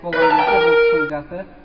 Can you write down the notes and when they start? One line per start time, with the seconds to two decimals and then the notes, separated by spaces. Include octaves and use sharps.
0.14 B4
0.22 A#5
0.31 A5
0.40 G5
0.48 A#4